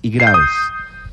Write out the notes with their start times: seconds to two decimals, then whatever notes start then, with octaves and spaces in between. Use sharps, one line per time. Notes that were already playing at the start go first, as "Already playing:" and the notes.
0.20 C7
0.27 G6
0.34 D#6